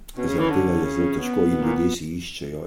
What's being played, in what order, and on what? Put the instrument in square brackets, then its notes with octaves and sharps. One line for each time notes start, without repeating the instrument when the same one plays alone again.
[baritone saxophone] B2 [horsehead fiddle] C#4
[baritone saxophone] C#3
E3
D3
C#3
[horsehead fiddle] B3
[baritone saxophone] B2
A#2